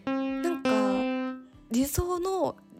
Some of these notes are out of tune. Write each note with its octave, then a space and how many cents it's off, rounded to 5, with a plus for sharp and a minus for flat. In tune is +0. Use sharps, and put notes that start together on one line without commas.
C4 +40
C4 -25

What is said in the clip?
なんか理想の